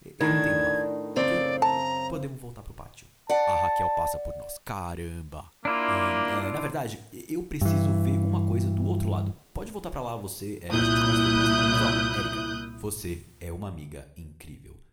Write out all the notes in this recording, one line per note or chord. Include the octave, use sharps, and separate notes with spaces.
A2 D#3 D4 G#6
F#2 C#3 C4 D5
A5 A#5
D5 F#5 A5
A#3 D4 E4 F4
G2 E3
C2 A#2 E4 D#6 F#6 G6